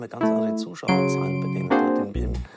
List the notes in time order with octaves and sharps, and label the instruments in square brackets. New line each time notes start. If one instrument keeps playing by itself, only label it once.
[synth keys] A3 E4
C#3 F#3 C6 D7
A#3 C4 D4 F#4 G#4 C5
B1